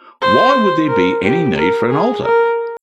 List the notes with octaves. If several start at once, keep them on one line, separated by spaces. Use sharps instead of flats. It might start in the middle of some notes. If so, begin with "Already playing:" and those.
C5
A#4
G4
A#4
G#4
A#4